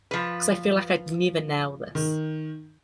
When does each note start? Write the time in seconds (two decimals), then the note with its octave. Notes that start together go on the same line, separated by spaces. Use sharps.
0.11 F3 B4
1.95 D#3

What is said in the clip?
Because I feel like I'd never nail this.